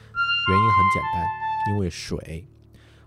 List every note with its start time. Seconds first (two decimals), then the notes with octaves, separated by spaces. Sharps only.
0.16 F6
0.47 C6
1.03 A5
1.41 A5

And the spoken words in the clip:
原因很简单，因为水，